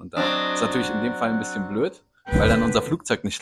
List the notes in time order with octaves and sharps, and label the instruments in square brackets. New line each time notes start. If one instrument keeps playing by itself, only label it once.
[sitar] F#3 C4 D4 [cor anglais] D#5
[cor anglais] F#5
[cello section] D3 B4 [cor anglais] G5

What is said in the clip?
Und da ist natürlich in dem Fall ein bisschen blöd, weil dann unser Flugzeug nicht